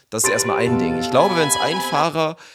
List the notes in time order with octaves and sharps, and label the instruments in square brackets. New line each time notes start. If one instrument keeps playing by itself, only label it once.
[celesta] G4 [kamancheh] B4 C#5 [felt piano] C6 A6 D7
[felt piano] B2 [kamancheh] A4 F5
[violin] G#5 B5
[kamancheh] B3 C4